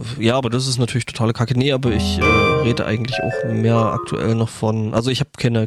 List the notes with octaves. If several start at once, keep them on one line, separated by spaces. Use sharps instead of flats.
E2 G3 C6
D#3 C4 D6
C#5 E5 F#5 G6 E7
A4 C5 C#5 A6
G4
G#4 C5 C6 D6
F4 D#6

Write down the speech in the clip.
ja, aber das ist natürlich totale Kacke. Nee, aber ich äh, rede eigentlich auch mehr aktuell noch von, also ich habe keine,